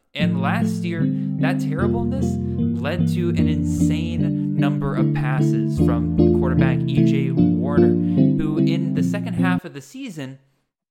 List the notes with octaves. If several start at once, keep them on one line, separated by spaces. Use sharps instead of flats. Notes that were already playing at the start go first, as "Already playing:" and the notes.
A2 F3 A3
A2 F3 A3
D3 G3 C4
D3 G3 C4
F2 C3 G3 A#3 F4
F2 C3 G3 A#3 F4
G2 E3 A#3
G2 E3 A#3
F2 E3 A#3 D4
F2 E3 A#3 D4
D3 G3 D4
D3 G3 D4
D3 A3 E4
D3 A3 E4
E2 E3 A3 D4 F4
E2 E3 A3 D4 F4
C3 E3 A3 E4
C3 E3 A3 E4
G2 F3 A#3 D4 F4
G2 F3 A#3 D4 F4
D3 G3 C4 E4
D3 G3 C4 E4
A#2 F3 C4
A#2 F3 C4